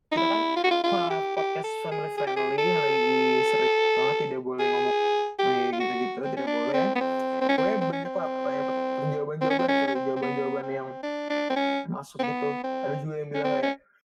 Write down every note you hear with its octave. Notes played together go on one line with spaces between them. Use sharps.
D#4
E4
F4
F#4
F4
F4
G4
G4
A4
G#4
G#4
G4
G#4
A4
G#4
G4
F4
F#4
C4
C#4
D4
C4
B3
C4
C4
C#4
C4
C4
C#4
C4
C4
C#4
C4
C#4
C#4
C4
C4
B3
C4
D4
D4
C4
C#4
C4
B3
C4
C#4
C4
C#4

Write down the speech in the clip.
Kita kan eh, podcast family friendly yang lagi sering banget tidak boleh ngomong eh, gitu-gitu, tidak boleh. Pokoknya banyak lah pertanyaan per, perjawaban-jawaban, sorry, jawaban-jawaban yang masuk gitu. Ada juga yang bilang kayak